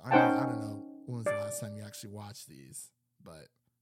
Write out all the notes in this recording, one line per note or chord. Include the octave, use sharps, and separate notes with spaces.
C#4 D#4 C5 F#5 G5 A5
D5